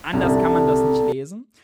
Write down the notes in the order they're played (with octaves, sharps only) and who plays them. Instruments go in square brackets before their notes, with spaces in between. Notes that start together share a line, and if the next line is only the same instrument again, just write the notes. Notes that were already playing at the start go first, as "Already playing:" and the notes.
[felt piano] C2 [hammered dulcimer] D3